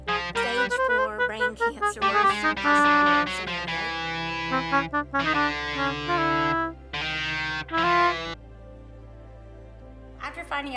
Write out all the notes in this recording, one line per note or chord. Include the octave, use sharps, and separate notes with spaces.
F3 G#4
G3 A#4
B4
B4
C5
B4
C5
B4
B4
A#4
G#4
A3 G4
G#4
G4
G#3
D#4
G3
D4
F#3
F3
F#3
F3
E3
C4
C#4
D4
C#4
E3
D#3 D#4
D3 D4
C#4
F4
E4
D3
D#3
E4
F3
E3 F4